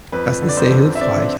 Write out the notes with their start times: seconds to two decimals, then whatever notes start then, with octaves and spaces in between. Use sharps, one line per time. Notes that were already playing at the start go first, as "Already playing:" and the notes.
0.12 F2 B4
0.27 F2
0.42 D3
0.49 D5
0.57 F2 C5
0.72 D3
0.86 F2
0.95 E5
1.01 C4 D5
1.16 D3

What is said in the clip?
das ist sehr hilfreich.